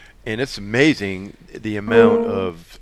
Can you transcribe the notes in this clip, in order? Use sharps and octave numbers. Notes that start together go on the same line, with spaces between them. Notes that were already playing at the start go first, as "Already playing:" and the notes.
A#3
A#4
A3